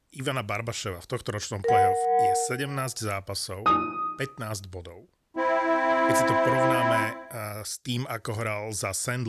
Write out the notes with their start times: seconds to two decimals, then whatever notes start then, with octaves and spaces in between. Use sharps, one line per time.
1.64 A#4 F#5
3.66 D#6
5.37 C4 E4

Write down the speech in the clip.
Ivana Barbaševa v tohto ročnom playoff je 17 zápasov, 15 bodov. Keď si to porovnáme uh, s tým, ako hral za St.